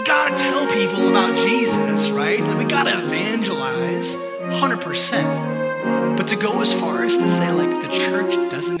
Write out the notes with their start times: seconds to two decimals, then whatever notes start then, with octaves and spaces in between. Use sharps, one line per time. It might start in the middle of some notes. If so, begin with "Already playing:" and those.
Already playing: C5
0.28 F#3 C#4
0.62 A#4
0.96 F#3 A#3 C#4 A#4
1.66 D#3 G#3 C#4
2.00 G#4
2.35 D#3 F#3 A#3
2.70 F4
3.04 D#3 G#3 C4
3.39 A#4
3.73 F3 C4
4.08 C#5
4.42 F3 C4 D#5
4.77 C#5
5.11 D#3 A#3 C#4
5.46 C5
5.80 D#3 F#3 A#3 C#4
6.14 G#4
6.49 F#3 A#3 C#4
6.84 F4
7.18 F3 G#3 C4
7.53 D#4
7.87 F#3 C#4
8.22 F4